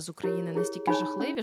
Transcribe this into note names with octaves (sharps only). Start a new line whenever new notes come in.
E4 G4 A#4 C#5
E4 G#4 C#5
D#4 G#4 C#5 G#5 B5
C#4